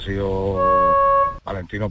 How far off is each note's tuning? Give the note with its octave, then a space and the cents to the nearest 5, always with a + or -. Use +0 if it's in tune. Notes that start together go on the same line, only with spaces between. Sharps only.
C#5 -5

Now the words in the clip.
sido Valentino